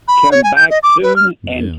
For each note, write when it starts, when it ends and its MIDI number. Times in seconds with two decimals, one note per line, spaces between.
0.08 0.29 83
0.31 0.43 73
0.44 0.55 80
0.56 0.65 91
0.71 0.79 75
0.83 0.97 86
1.03 1.16 71
1.16 1.26 89